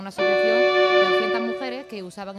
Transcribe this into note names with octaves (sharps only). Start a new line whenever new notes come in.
F#4 D5